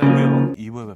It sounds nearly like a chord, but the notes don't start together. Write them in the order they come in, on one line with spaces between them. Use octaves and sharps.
C#3 A#3 F3